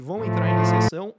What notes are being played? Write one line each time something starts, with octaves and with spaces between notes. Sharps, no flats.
A2 F3 A3